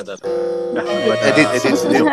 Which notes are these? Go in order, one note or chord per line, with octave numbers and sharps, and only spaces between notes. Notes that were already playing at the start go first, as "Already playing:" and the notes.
G2 F3
A#2 C#5 D#5
E4 G#4 D5
G2 F#3 A#3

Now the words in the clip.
dah. Dah, edit edit edit 30 ni